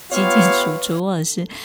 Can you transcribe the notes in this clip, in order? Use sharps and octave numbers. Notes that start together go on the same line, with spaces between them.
B3 F4 G4 C#5 E5 F5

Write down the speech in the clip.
基金输出，或者是